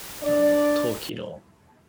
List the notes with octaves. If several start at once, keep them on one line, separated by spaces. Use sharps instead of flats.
D4 D5